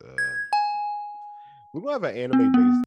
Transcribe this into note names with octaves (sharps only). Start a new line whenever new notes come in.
G#6
G#5
C4
B3